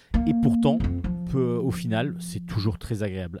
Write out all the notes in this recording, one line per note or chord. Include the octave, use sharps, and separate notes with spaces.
A#3
F2 C4
F3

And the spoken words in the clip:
et pourtant, au final, c'est toujours très agréable.